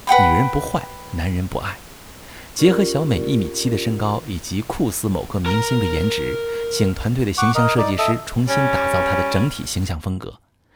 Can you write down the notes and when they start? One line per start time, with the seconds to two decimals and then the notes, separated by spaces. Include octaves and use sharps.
0.07 B4 F#5 G5 B5
2.58 C#4 F4 G4 A#4 D5
5.46 A#4 A#5
7.38 F#5 C#6 D6
7.55 A#4 D#5
7.78 D#4 D5
7.98 A4 D#5 E5
8.47 G3 C#4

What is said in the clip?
女人不坏，男人不爱。结合小美一米七的身高以及酷似某个明星的颜值，请团队的形象设计师重新打造她的整体形象风格。